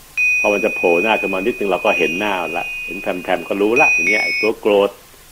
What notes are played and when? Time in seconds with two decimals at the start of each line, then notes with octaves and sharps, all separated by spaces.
0.18 D#7
1.87 D#7
1.97 F7
3.76 D#7
4.07 C#7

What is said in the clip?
พอมันจะโผล่หน้าขึ้นมานิดนึงเราก็เห็นหน้าละเห็นแผ่มๆก็รู้ละเห็นเนี้ยไอ้ตัวโกรธ